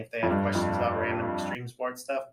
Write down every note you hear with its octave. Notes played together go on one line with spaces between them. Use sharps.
F2
G2
F2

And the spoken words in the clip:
if they have questions about random extreme sports stuff.